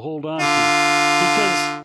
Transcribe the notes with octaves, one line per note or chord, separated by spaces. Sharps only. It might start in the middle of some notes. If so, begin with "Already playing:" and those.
D3 F4